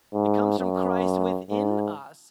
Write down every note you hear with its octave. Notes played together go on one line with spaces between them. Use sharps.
G#2
F#2
G#2